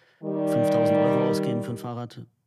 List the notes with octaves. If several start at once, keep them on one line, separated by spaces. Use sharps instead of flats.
D#3 G3